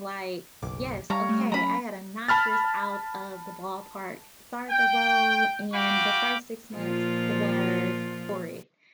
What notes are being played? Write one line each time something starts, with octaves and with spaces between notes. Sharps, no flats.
F#1 B1 D6
G3 C#5 F5 A#5
A3
F#3 C#4 A#5 B5
A5 B5 F6 A6
G5
F#4 F5 G5 B5 D6
A#2 F3 F4